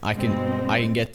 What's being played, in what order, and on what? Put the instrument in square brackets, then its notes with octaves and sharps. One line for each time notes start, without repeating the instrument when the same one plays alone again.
[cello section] G2 B2 G#3 C4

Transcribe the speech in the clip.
I can, I can get